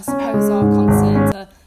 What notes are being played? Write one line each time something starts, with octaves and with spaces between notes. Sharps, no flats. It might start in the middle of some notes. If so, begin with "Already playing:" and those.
C#4
G#3
G#2
G#1
C#4